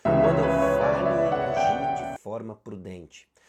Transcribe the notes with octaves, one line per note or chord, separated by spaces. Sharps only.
C#2 C#3 E3 E5
C#5
B4
C#5
D5
E5
F#5
G5